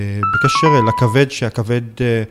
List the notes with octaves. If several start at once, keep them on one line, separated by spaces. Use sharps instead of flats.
E6
F6
E6
C#6
B5